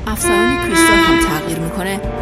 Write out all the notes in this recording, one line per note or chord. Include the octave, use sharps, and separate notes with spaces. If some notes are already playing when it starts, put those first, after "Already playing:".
F4
E4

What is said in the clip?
افسران کریستال هم تغییر می‌کنه